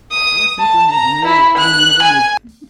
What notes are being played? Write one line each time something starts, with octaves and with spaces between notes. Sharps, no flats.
D#6
A5
A#5
E4
F#6
G#5